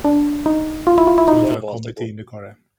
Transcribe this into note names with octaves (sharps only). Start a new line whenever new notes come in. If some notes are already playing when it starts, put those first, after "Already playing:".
D4
D#4
F4
E4
F4
E4
D#4